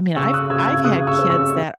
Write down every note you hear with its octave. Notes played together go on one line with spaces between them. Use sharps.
C#3 C#6 E6
D#6 F#6
C#3 E6 G#6
E6 G#6
C#3 D#6 F#6
C#6 E6
C#4
C#6 E6